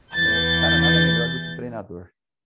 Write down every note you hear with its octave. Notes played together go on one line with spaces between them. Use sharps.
E2 E3 G6 A6